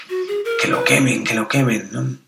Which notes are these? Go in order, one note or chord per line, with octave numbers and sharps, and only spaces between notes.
F#4
G#4
A#4
B4